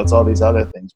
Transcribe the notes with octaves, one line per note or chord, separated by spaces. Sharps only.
F2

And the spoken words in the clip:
It's all these other things.